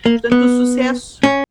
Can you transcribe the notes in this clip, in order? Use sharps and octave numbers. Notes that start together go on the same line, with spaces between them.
A#3
B3
C#4